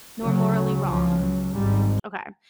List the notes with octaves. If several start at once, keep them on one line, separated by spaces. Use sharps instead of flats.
D2 C#3 F#3
C#2 C#3 F3
F#3
G#1 G#2 G3